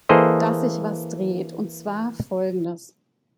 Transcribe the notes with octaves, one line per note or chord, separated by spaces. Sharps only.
E3 A#3 G#4 A4 C5 D#5